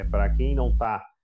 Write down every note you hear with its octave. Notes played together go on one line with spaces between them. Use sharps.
A1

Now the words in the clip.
É, Para quem não está